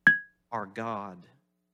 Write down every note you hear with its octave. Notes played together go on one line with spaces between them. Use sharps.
G#6